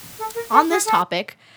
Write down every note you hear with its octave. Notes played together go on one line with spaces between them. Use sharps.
A4
A#4
A4
G#4
A4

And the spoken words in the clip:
on this topic,